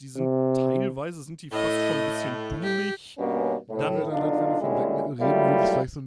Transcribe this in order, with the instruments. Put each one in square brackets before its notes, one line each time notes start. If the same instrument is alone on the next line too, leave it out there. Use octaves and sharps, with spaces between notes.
[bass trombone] C3
[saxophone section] A2 [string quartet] D#5
[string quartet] G4
[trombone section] G2 B2 A#3 C#4
A2
B1 D3 D4 D#4 F4
A#2 D3 G3 G#3 C#4 E4
F#3 G3 A3 A#3 E4 F4